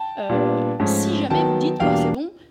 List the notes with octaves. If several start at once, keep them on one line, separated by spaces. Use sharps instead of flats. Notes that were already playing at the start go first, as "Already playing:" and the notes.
Already playing: G5 A5
A#2 G3 B3 D4
G#2 F3 A3 C#4
D#3 F#3 B3 G5 A5
E2 B2 G3 A#3 D4 F5 G5